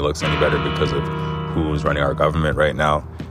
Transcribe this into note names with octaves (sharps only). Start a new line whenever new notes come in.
D#3 F#3 E4 F4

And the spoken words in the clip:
looks any better because of who's running our government right now.